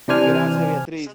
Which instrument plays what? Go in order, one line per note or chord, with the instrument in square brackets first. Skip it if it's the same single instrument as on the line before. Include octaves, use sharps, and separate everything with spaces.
[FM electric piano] C3 E3 D4 C5 G#5 F6